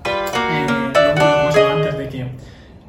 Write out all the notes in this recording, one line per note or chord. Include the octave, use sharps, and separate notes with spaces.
G3 F4 B4
A#3 F#4
A#3
F#4 D5 E5
D4 F#4
G#4 D#5